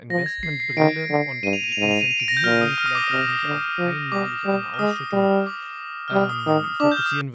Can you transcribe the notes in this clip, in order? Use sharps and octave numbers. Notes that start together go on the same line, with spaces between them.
F3 A#6
G#6
C7
C7
D#3 D7
D3
G2 D#7
F7
D#7
F7
G#2 D#7
F7
D#7
F7
D7
A#6
G6
A#2 F6
D#6
F6
D#6
D6
D#6
C3 F6
D#6
D3
F3
G3 D6
G3
F6
G#3 D#6
G3
D6
F6
G3 D#6
D#6
D#3 D#6
D#6
D4 D6
G6
F6
D#6